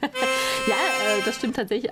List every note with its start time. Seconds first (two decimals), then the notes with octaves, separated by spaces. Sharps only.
0.15 C4 C5